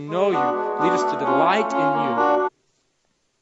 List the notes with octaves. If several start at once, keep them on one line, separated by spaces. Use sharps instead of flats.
G#3
B3 D4 F#4
G#3
B3 D4 F#4
A3
C#4 F4
A3
C#4 F4
A#3
D4 F#4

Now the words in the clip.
know you. Lead us to delight in you.